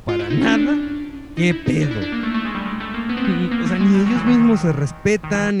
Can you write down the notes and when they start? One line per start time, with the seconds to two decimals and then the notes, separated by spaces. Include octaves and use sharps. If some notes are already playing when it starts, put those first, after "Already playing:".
0.09 F4
0.19 E4
0.30 D#4
0.41 C#4
0.52 D4
1.37 D#4
1.51 E4
1.66 D#4
1.81 D4
1.91 E4
2.01 D4
2.12 A#3
2.23 A3
2.34 A3
2.45 G#3
2.55 G3
2.66 G#3
2.80 A3
2.94 A#3
3.09 B3
3.17 C4
3.25 B3
3.51 A#3
3.66 A3
3.81 G#3
3.94 G3
4.06 F#3
4.16 E3
4.27 D#3
5.24 D#3
5.35 E3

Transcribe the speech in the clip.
para nada, ¿qué pedo? Mm, O sea, ni ellos mismos se respetan,